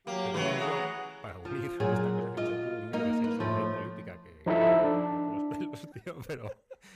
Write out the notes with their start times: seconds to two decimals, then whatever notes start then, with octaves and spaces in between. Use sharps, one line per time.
0.07 F#3 A#3 G4 F5
0.34 C#3 E3 F#3 A3
0.60 G#4 F#5 A#5
1.45 F3
1.80 A#2 F#3 G#4
2.37 F4 D#5
2.93 A#3 D#4
3.24 B4
3.40 A2 F3 A3
4.46 F3 D#4 E4 A4 E5
4.84 D4